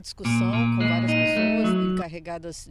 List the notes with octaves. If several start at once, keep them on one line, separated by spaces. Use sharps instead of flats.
A#2
A#2
G#3
D#4
A3
F#3